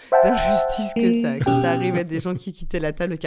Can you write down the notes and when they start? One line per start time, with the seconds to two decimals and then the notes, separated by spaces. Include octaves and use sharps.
0.12 C5 E5 F#5 G5 A5
0.96 A#3
1.46 B2 C#4 G4 G5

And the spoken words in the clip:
d'injustice que ça que ça arrive à des gens qui quittaient la table et qui